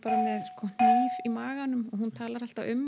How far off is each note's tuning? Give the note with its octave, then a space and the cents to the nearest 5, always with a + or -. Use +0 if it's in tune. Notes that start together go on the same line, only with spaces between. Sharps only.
F#5 -5
F#5 -5